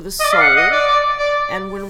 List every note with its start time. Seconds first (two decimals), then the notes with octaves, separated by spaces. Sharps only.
0.20 D#5
0.25 D5
0.33 F5
0.40 F#5
0.56 D#5
0.72 D5
0.87 D5
1.18 D5